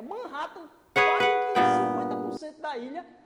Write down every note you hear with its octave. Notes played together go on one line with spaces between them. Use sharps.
G#4 B4 C#5 F#5
B4 F#5
G2 A#2 B3 G5